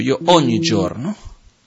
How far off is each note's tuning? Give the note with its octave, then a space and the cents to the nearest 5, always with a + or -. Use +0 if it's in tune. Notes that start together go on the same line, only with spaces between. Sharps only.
E3 +0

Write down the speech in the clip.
Io ogni giorno